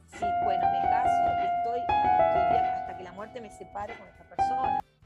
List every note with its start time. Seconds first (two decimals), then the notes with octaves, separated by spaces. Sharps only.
0.22 F5
0.42 F#5
0.63 G5
0.84 F#5
1.05 F5
1.26 F5
1.89 G#5
2.04 F#5
2.19 E5
2.35 F5
2.51 F#5
4.39 G5
4.64 G#5